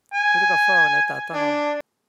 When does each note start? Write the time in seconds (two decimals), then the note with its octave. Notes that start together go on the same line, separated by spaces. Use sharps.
0.14 G#5
1.34 D4